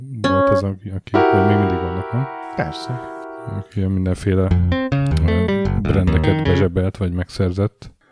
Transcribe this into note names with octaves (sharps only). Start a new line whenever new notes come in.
C#4
E4 F#4 G4 A#4
F2
C4
C#3
D#2
A3
G3
F#1
D2
D#2
D#3
C#3